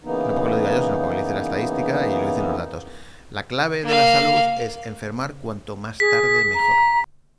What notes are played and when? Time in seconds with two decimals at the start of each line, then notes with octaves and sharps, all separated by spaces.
0.05 C#3 E3 A#3 B3 D#4
3.84 A#3 F5
6.00 G#4 B6
6.55 A#5